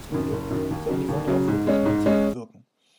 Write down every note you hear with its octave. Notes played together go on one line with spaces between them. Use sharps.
F#2 D#3
F#1
F#2 D#3
D#2
C#3 F#3
D#2
C#3 F#3
G#2
G#3 C#4
G#2
G#3 C#4